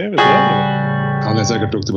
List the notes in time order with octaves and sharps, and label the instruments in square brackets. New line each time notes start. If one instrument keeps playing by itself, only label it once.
[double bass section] A1 C#3 [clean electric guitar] G3 F#4 [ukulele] G#4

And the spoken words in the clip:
är väl så är det väl. Han är säkert duktig på